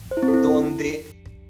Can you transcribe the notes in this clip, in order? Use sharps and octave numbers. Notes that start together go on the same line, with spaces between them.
C5
E4
C4
A4
E4